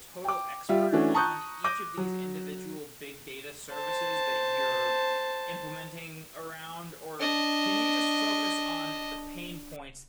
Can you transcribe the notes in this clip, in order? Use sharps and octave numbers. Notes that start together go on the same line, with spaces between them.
G5 D6
G3 F4 E5
E3 A3 C#4 D4 F#4
A5 A#5 C#6 D#6 F#6 G6
D6 G6 A#6 D#7
F#3
C5 A5
D4 D#5